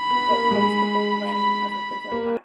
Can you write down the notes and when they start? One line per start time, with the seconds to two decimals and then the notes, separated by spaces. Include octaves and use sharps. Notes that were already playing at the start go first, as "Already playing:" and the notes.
Already playing: B5
0.10 B3
0.30 A#3
0.51 G#3
1.32 B5
1.72 B5
2.12 A#3